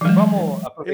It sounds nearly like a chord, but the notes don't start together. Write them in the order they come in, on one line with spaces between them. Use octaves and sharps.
E3 F#3 G#3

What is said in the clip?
Vamos aproveitar.